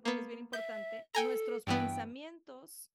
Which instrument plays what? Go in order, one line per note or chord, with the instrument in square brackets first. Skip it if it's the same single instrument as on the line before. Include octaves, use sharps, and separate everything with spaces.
[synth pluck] A#3 B3
[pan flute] E5 [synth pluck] G6
[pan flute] A4 [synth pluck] G5 G#5 A#5
[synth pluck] G2 E3 B3 [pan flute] G5